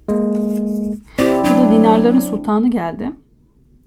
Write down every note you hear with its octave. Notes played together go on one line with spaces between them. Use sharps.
G#3 A#3
C4 E4 G4 D5
F#3 D4